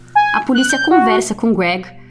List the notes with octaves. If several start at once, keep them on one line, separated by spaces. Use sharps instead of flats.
G#5
F#6
G6
F#4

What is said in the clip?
A polícia conversa com Greg